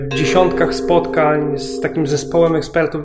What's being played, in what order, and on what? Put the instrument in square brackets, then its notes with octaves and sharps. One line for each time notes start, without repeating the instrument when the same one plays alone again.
[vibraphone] C4 G4 G#4 A#4 F5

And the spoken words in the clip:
w dziesiątkach spotkań z takim zespołem ekspertów